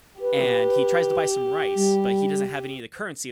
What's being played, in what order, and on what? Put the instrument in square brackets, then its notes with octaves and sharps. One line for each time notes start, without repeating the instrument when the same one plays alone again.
[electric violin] G4 [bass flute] B4
[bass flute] G3